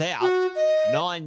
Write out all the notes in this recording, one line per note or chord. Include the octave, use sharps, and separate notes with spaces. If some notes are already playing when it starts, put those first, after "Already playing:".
F#4
D#5